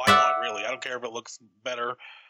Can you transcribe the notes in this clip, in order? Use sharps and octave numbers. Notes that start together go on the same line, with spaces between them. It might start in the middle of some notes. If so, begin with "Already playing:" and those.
D5 E5 F#5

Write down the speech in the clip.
I want, really. I don't care if it looks better.